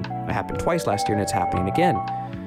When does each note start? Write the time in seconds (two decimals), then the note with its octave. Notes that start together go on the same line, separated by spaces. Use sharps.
0.10 F#5
0.31 A5
0.51 B4
0.72 D5
0.92 G5
1.13 D5
1.33 G5
1.54 C#6
1.74 G5
1.95 C#6